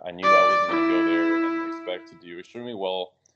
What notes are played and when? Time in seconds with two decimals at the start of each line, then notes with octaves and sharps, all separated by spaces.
0.23 D5
0.69 E4